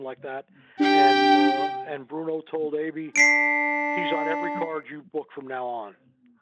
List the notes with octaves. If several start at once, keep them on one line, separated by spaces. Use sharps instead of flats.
D4 G4 G5
D4 B6 C7 D7